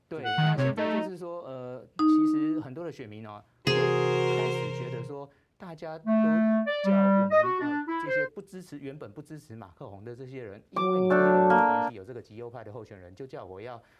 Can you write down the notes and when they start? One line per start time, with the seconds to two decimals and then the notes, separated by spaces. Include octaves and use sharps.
0.24 F#5
0.38 D#3
0.58 C3 C#5
0.77 A3 D#4
1.99 D#4
3.67 C3 E3 F#4 G#4 A#4 C5
6.06 A3
6.67 D5
6.86 G3
7.31 D#5
7.43 F#4
7.61 D4
7.88 E4
8.07 C5
10.76 F#3 D6
11.10 A3 D4 A4
11.50 A#3